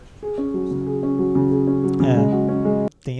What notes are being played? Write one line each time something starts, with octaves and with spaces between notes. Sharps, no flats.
G#4
C#4
F#3
C#3
G#4
C#4
F#3
C#3
G#4
C#4
F#3
C#3
G#3
F#4
C#4
G#3